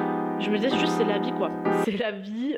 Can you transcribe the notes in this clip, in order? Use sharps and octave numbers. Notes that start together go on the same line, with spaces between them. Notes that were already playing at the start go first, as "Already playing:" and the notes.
Already playing: F3 G#3 B3 D#4 G4
F3 G#3 B3 D#4 G4
F3 G#3 B3 D#4 G4